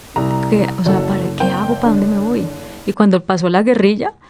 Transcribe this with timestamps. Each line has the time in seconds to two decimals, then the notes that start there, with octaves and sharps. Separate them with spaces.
0.16 C2 A#5
0.86 F#1 F#3 F#4 A4
1.40 A#3 C4 G5
1.84 D3 D4